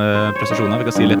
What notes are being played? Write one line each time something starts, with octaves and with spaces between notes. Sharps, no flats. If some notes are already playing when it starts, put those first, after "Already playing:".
C5
C#5
D#4
G2